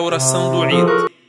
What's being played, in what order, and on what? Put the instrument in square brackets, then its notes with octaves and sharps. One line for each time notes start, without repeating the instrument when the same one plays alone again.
[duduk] C3 [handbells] G4
[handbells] E4
[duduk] F3 [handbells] F4 G#4 A4
[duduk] A#4 [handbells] C#6 F#6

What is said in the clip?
oração do Eid.